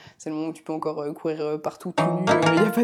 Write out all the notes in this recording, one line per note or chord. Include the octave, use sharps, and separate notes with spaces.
E3 F#3 D#4
A#3 D#4 E4
E3 A#4
F4